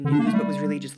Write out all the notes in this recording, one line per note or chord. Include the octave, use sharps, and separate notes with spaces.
D3
D4
A#3
A3
G3